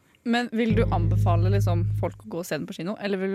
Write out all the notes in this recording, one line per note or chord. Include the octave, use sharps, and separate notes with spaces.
G#1 G#2 F3